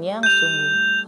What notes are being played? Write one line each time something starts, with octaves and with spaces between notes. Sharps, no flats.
G6 F7